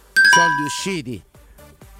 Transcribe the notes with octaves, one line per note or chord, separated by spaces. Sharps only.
G6
G#6
B5